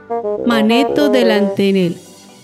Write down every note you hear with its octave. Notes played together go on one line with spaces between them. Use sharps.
A#3
G#3
C2
C#3
A#3
C#2
G#3
F#3
G3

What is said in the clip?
Maneto delantenel,